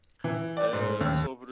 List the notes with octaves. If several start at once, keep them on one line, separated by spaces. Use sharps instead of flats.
E3
D5
G#2
D#2